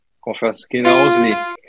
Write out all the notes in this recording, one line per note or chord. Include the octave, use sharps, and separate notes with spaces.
F4
F4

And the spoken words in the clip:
Confesso que não os li.